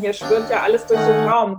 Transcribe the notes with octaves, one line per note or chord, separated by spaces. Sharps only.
D#2 D4 G5
D#3 A3 C#4 D#4 F#5